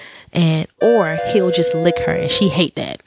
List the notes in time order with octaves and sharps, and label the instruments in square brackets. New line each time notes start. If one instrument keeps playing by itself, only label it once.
[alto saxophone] D5 [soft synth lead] G6
[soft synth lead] B4 [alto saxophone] F5
[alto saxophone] C5